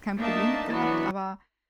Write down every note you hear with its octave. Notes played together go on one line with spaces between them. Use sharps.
A3 A#3 D4 D#4 E5 A5
E3 F#3 B3 D4 F#4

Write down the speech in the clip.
kein Problem mit gehabt, aber